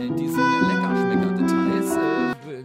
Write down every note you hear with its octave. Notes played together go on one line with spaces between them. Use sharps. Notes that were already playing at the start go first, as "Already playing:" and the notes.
Already playing: B3
E3
C4 B4
F#3
B3 G4
F#3
C4 E4
G3
E4 F#4
B3